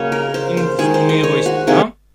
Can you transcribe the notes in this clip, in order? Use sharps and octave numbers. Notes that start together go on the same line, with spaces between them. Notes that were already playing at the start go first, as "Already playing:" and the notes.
Already playing: C#3 F#3 A#3 C#5 D#5
A#4
C5
C5
D#3 G#3 G#4
C5
D#5
C#5
F#4
C3 D#3 A#3 G#4